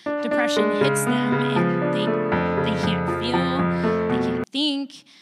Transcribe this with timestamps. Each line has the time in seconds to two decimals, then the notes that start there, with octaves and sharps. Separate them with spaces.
0.06 D4
0.31 D4
0.57 G#3
0.81 C#3
1.07 B3
1.32 C#3
1.56 F3
1.82 D4
2.07 A3
2.32 F2
2.57 C#3
2.83 F2
3.08 F3
3.34 F3
3.59 F2
3.83 A3
4.09 B2